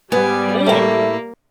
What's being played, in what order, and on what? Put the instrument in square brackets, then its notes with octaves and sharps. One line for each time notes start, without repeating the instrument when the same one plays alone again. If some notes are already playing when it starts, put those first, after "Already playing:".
[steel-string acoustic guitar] G#2 B3 [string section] G3 [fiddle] G#5
[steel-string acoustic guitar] A2 E4 [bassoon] A3 [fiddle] A#3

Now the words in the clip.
or